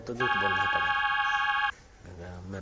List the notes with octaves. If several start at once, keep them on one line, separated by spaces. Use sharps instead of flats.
G#5 C#6 D#6 F6 G6 G#6